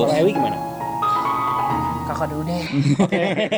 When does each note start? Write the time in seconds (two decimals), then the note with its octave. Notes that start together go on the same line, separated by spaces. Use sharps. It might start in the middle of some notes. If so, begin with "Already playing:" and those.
Already playing: C#2 C#3 E3 C#5
0.35 G#5
0.80 A#5
1.02 D#6
1.16 B5
1.25 C#6
1.47 B5
1.59 G#5
1.70 E2 D#3 A#5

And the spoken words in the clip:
Kalau Ewi gimana? Kakak dulu deh.